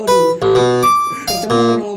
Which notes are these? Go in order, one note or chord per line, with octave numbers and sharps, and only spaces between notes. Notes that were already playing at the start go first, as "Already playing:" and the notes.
B4
A1
B2
D6
F5
A#2